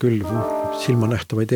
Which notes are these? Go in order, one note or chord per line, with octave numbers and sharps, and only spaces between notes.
D#4
G4
A3
D4